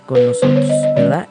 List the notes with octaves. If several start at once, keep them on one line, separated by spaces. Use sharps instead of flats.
B4
D3 G3 B3 C5
C#5
D#5
D#5
D#3 G#3 C#4 D5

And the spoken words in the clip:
con nosotros, ¿verdad?